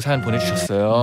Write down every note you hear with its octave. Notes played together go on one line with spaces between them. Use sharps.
F#2 F5
D#5
F3
D#5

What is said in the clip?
사연 보내주셨어요.